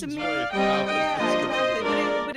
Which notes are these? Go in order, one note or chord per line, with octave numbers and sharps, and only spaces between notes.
D5 F5
G3 C4 D#5 G5
D#5 G5
F3 A#3 D4 C5 D#5
C5 D#5
F3 G#3 D4 A#4 D5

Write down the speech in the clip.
to me. worth out of yeah exactly computer. but it but